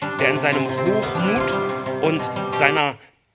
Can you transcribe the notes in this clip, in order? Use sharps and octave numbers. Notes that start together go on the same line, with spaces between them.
G3 D4
C3
C3
C3 C4
C3
C4
C3
G3 B3
G3 D4
E4
C3 F4
G3
C3
C3
G3
B2
G3
B2 G4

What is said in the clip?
der in seinem Hochmut und seiner,